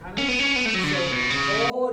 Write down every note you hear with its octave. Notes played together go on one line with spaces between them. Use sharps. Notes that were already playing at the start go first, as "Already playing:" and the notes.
C#4
B3
C#4
B3
A3
F#3
D3
C#3
B2
C#3